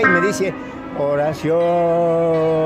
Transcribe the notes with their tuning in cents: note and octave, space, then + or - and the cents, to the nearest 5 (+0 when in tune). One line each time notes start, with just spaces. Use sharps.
C4 +10 D#4 +0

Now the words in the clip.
y me dice, oración,